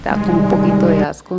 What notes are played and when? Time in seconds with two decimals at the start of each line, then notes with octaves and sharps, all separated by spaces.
0.11 C3 D#3 G3 G#3
0.82 G#3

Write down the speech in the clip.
da como un poquito de asco.